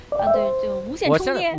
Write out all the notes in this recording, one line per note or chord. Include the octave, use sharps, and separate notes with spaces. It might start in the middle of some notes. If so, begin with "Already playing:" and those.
D5
G5
E5
C5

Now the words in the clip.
啊对，就无线我现在充电。